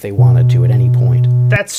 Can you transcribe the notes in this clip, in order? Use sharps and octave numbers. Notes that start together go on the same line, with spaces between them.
B2